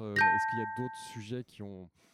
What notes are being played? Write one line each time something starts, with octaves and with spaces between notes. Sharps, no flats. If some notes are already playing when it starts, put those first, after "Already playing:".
A5 G6 A#6